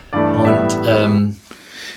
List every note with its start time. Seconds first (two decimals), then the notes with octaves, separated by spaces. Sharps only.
0.13 G2 E3 A3 D5
0.44 A2 G3 B3 E5